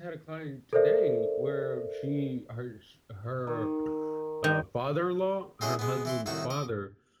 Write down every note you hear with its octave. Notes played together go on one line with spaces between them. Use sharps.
A4 A#4 C5 D5 E5
D#3
D#3 C5
A2 C3 F#3 G#3 G#4 D#5
G#3 B3
E3 E4 C6
C2 A2 D#3 F#4 C#6
D#5